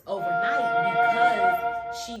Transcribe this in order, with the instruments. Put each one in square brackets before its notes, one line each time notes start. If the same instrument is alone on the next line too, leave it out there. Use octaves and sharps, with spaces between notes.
[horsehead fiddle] A#4 F5